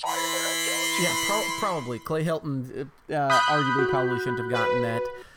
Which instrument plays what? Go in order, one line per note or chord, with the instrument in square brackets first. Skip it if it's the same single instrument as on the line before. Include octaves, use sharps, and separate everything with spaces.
[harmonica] E3 B5 C6
[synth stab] B5 F#6 G6 [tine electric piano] D#6
[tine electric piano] F#4
[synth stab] B4